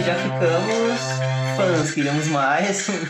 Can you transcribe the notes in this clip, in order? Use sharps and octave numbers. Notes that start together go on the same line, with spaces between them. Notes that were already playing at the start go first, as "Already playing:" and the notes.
Already playing: C3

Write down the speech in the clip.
e já ficamos fãs, queríamos mais.